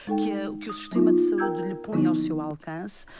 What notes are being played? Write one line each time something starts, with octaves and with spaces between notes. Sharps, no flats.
G#3 D#4 A4 G5
D#6
F#3 A#3 B3 D#4 F4
A#4 G5 A#5 E6 G6 G#6
D3 F3 A#3 B3 D#4 E4